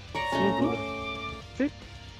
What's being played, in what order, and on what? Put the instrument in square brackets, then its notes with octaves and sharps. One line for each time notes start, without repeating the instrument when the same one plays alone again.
[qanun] C#5 D5 C#6 [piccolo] A#5
[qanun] A3 C#4
[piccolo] D6